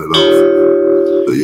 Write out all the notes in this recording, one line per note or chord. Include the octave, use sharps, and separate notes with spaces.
D#4 F4 G4 C#5